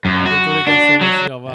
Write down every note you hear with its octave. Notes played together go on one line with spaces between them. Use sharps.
F#2
F#4
D4
F#3